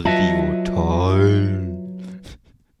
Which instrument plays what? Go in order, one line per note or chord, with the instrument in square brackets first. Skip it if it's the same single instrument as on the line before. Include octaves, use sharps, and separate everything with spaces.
[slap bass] F#3 [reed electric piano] F4 E5 [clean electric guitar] B4 D#5 A5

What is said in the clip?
richtig wo. Toll.